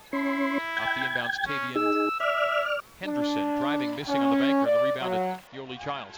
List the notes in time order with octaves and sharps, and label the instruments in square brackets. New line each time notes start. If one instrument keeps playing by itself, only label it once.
[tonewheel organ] C#4 C6 [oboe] E4
[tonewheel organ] G5 G#6
[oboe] C#4
[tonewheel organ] D#4 G#4 [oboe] E6
[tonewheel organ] D5 F6 [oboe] E5
[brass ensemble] D4
C#4
D5
F#3